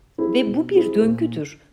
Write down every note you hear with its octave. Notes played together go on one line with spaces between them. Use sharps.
G#3 C4 E4 G4
B2
G#3 C4 E4 G4
A#2